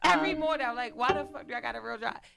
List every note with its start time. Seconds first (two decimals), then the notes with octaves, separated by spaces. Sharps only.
0.14 D4 D#4 D#5
1.09 G4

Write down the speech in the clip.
Every Um, morning I'm like, why the fuck do I got a real job?